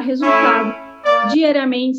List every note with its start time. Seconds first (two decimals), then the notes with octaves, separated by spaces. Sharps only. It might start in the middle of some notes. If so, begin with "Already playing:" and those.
0.22 A3 C#4 E4
1.03 A#3 D5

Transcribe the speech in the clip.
resultado diariamente,